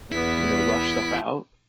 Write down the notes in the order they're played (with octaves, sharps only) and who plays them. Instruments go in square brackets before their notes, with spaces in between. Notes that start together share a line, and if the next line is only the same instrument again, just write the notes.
[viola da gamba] E2 [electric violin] B3 B6 [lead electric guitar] E4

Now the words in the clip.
you know rush stuff out